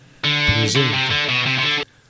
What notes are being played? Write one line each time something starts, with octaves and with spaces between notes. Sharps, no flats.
D3
D3
C3
D3
B2
C3
C3
D3